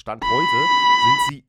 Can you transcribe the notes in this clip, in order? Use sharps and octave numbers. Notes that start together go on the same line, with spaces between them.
B5